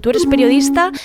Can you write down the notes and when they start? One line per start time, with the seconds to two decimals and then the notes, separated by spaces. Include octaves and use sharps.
0.13 A4
0.19 F4
0.25 C#4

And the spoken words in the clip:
¿Tú eres periodista?